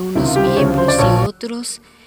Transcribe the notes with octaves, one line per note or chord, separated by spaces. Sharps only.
C#2 C3 D#3 E4
F4
G4
C5
D2 C#3 F3 C#5
C5
D5
A#1 A#2 F3 C#5